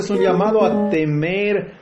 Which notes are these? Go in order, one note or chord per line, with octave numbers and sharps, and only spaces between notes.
F#3 A#4
F#3 A4
G#4
A3
A4
A3 D5
G#3